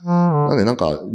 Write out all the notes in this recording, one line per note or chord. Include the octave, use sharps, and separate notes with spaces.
F3
D3